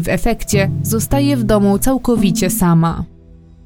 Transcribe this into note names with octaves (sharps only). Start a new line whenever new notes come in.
G1 C#3 E3
B2
A3 B3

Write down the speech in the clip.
w efekcie zostaje w domu całkowicie sama.